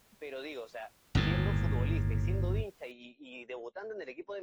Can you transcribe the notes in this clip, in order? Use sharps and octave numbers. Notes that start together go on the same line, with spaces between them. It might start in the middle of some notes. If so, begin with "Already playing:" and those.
G1 D#2 A2